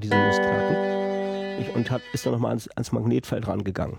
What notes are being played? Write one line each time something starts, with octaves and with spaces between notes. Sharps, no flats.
G3 B3